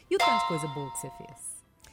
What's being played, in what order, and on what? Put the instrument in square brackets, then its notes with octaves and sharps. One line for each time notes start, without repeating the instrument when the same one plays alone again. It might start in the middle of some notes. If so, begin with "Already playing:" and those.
[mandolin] F5 A#5 C6 E6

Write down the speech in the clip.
E o tanto de coisa boa que você fez?